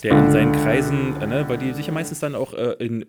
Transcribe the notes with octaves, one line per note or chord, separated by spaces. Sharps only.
C#2 D3